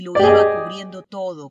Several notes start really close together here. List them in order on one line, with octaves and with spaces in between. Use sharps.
D5 G4 G#4 D#5